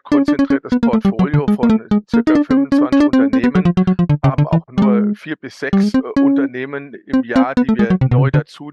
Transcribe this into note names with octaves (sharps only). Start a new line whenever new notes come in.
D4
C#4
D4
C#4
C#4
B3
A#3
A3
G3
F#3
D3
G#3
A#3
A3
G#3
A#3
D#4
D4
C4
C#4
C#4
D4
C#4
D4
C4
C#4
C4
B3
F#3
F3
F#3
F#3
F3
D3
C#3
D3
E3
G3
G#3
G3
G#3
C4
C#4
C4
C4
B3
A3
G#3
F#3
C3
B2
C#3
C3
D3